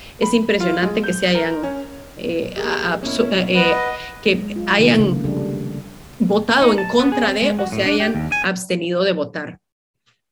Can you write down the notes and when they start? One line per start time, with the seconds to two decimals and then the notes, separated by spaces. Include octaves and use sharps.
0.22 B5
0.60 F4
0.82 G#3
1.04 G6
1.35 A#4
1.63 C#4
2.56 G4 G#4 A#4
3.03 B2 A#3 C#4 E4 C#5
3.55 B4 D#5 F#5
4.33 G#3
4.56 F#3 F4
4.79 C3 D#3 A3
4.99 C#3 A#3
5.24 F3 G3 D4 G#4 A4
6.62 D#4
6.78 A5
6.99 B3
7.12 G#4
7.26 C4
7.42 G#3
7.59 F#4
7.72 A2
7.86 D4
8.00 G4
8.15 D#2
8.32 G#5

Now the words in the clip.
Es impresionante que se hayan, eh, eh, que hayan votado en contra de o se hayan abstenido de votar.